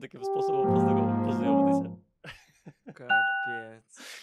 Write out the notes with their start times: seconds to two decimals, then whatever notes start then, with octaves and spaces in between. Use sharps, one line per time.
0.22 G4
0.61 G#2 F3 A#3
1.44 C#4
3.09 G5 F#6 F7